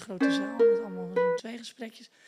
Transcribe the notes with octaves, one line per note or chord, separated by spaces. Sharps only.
C#4 C5 D5
A#4
B4